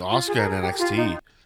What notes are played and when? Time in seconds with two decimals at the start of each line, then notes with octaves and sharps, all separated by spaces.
0.10 F4
0.27 G#4
0.37 A#4
0.45 G#4
0.61 G4
0.79 F4
0.96 D#4